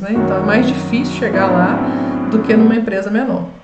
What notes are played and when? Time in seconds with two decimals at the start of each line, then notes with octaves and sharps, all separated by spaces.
0.15 F#2 D#3 F#3 F#4
1.33 A2 F#3 B3 E4
1.48 D4
1.63 C#4
1.77 C4
2.50 B2 G3 B3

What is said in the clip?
Né? Então é mais difícil chegar lá do que numa empresa menor.